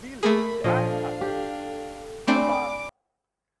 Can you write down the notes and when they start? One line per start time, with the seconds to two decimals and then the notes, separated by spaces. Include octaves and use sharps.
0.23 A3 A#3 G#4 A#4 B5
0.64 A#2 F3 D4 A4 D#5 F5
1.21 G4
2.27 A3 C4 D4 D5 G#5 B5 D6